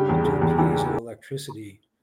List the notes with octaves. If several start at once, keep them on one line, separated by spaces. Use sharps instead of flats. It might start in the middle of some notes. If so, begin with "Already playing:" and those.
Already playing: G2 C#3 G4
E2
C#3
E2
E3 G4